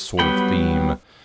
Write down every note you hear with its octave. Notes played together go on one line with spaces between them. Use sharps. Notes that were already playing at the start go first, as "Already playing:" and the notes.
F#3 G3 B3 G5 B5